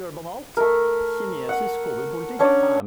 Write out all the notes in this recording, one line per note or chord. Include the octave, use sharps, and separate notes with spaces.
A3 A#4
F#5
C#4 D4 C#5 D5